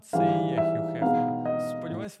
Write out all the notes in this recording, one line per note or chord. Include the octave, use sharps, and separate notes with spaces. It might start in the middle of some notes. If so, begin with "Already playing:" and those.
G#2 E3 G3 F5
E5
B2 G#3 B3 D#4 F5
D#5
A2